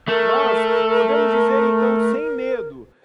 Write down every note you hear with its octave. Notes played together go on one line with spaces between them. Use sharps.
A3 A#4